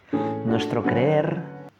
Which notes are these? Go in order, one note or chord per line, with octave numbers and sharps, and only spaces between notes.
A2 E3 A3 C#4 G#4
A3 D4 F#4
D3 F#3 C#4 F#4 B4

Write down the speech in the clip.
Nuestro creer,